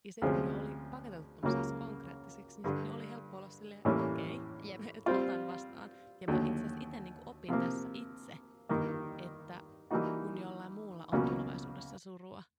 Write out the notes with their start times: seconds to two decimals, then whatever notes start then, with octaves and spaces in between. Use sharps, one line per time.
0.22 D2 C3 F3 G#3 C#4
1.43 C#2 C#3 F#3 A#3
2.64 G2 D3 G3
3.85 A2 E3 G3 A#3 C#4
5.06 G3 C4 F4
6.28 D#2 D3 F#3 A3
7.48 C3 F3 A#3
8.69 G2 D#3 G3 A#3
9.91 E3 G3 A#3 D#4 F#4
11.12 C#2 B2 F#3 A#3 C#4